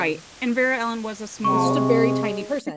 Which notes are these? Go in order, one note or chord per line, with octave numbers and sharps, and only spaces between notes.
C3 G#3 C#6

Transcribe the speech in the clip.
Right. And Vera Ellen was a small, was just a very tiny person.